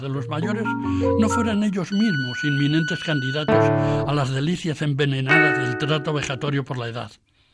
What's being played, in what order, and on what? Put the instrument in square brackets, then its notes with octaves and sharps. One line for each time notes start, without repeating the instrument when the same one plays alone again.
[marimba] A#2
G#3 A#3 G#4
C#4 A#5 F6
F#2 C#4
A#4 C5 B5
A#5 E6 F6
[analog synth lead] F#6
[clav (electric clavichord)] A2 A3 [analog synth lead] D3
[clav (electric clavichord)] D#4 F#4 A4